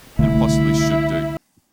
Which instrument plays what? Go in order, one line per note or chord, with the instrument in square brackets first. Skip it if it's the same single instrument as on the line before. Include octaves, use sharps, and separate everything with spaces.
[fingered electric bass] C2 D3 A3 [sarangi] E4